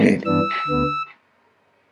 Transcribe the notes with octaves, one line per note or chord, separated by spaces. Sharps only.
G2 E3 B3 D4 E6
D2 D3 B3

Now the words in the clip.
ele.